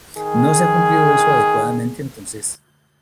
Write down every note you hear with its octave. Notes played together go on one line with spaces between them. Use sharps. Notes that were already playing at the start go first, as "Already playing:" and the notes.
D#3 G#4